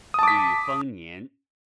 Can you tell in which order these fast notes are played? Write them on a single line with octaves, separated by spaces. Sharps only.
D#6 A5 D6 B6